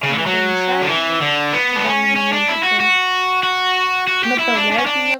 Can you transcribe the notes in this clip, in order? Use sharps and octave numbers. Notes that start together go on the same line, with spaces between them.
C#3
D3
E3
F#3
D3
E3
D3
B3
D4
C#4
C#4
D4
E4
F#4
F#4
F#4
F#4
G4
E4
D4
D4
C#4
D4